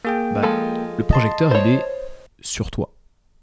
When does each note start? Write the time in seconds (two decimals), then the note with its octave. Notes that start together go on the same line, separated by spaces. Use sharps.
0.05 A#3 G#4 G5
0.42 F3 G#3 A4
1.11 D#5 A5 C6
1.51 C5 C#5